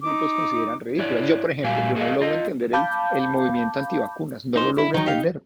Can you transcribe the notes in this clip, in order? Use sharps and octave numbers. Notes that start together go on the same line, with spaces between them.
D#4 D6
E4 C#5 D5
A#2 G3 F#4 G4 F5 G#5
F#4 G#4 A4 D#5 F5
F4 D#5
F5 A5 B5 D6 G6
D#4 C5
E4
D#3 F#3 D#4
G4 F5